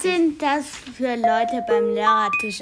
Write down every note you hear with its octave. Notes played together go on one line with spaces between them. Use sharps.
F5
A#4
D6
D#7